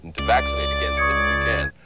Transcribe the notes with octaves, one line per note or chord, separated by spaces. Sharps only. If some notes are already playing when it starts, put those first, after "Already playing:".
C#2 D5
C#6 D#6 G#6 C#7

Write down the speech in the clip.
and to vaccinate against it if we can.